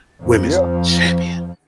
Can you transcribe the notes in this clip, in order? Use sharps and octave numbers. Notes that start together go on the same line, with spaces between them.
F2 F3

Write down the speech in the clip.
Women's Yeah. Champion.